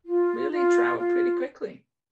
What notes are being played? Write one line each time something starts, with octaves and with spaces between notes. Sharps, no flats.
F4
F4
F4